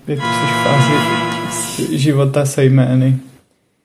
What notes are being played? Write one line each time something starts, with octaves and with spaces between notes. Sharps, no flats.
A#2 E3 F4 B5 G#6